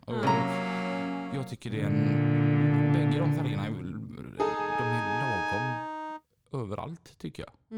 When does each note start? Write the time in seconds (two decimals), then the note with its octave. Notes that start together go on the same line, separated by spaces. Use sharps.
0.23 C3 F#3 A#3 C#4 F5 A#5
1.70 A#2 D3
4.40 D#4 G#4 A4 G#5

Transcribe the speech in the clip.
Och jag tycker det är en... Bägge de färgerna är- de är lagom överallt tycker jag.